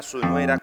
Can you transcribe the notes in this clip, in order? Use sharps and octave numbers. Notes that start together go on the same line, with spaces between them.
F2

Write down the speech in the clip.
su nuera,